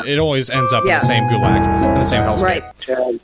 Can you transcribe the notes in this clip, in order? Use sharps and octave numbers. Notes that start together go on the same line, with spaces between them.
C5 D6
B2 G#5
E1 C2 A2
C4 E4 C#5
D#5 F#5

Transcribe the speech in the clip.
it, it always ends up in the same gulag in the same hellscape. Right.